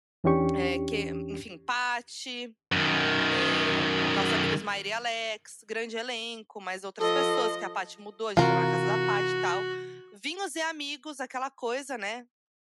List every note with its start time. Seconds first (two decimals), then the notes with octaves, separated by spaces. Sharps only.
0.24 E2 E3 C#4 D4 G4 C#6
2.72 F#2 D#3
7.00 F3 A4 D#5
8.37 C3 E3 F4 F#4 A#4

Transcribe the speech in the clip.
É, que, enfim, Pati, é, nossos amigos Maíra e Alex, grande elenco, mais outras pessoas, que a Pati mudou, a gente foi lá na casa da Pati e tal. Vinhos e amigos, aquela coisa, né?